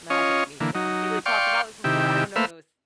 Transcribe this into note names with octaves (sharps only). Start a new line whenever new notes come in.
C#4 F4 C#5 D#5
D3 E3 A#3
F#3 D#4
D5 F5 G5 C6 C#6
C3 D#3 E4 G4
A3 A#3 B4 C5 E5 F5